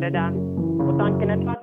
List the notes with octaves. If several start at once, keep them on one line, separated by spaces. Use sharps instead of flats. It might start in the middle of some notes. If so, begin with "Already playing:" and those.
Already playing: C#3 E3
F#2
F#2
E3
C#3
F#2
F#2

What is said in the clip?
det där. Och tanken är att